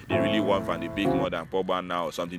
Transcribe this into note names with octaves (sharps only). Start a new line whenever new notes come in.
A2 E3 A3 C4 E4
C#3 E3 C4 F#4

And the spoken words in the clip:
they really want Van de Beek more than Pogba now or something.